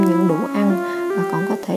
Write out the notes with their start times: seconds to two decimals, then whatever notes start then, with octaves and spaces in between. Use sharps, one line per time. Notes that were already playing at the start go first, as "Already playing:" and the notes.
Already playing: E4
0.29 C#4
0.70 F4
1.10 G4